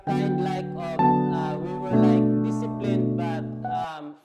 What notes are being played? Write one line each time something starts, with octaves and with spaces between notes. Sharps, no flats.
D3 F#3 B3 G5
D3 F#3 B3 A5
B2 A3 D4
B2 A3 D4
F#5